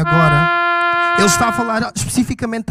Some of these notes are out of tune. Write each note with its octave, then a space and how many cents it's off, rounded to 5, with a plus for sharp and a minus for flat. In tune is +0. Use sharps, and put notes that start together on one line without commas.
F4 -15